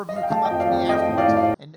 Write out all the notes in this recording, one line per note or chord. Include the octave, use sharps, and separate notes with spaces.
D#5
F5
G5
A3 F5 A5
D#5 G5
F2
D5 F5
F2
A3 D#5 G5
A2
D5 F5
A2
F5